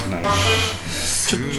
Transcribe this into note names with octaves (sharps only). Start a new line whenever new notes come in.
G3
A3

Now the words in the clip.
なるほす